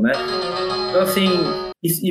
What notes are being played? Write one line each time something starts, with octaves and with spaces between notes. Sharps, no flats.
B2 A#3 A#4
G#3 G#4
F#3
F3 F4
B2 F#3 F#4
B2 G#3 G#4
B2
B2
B2 G#3 G#4
F#3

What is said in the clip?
né? Então, assim, e,